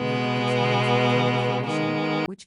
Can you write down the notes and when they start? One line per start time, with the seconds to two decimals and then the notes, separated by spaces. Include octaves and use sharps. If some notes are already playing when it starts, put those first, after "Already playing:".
Already playing: B2 G#3 B3
1.66 D#3 G#3 B3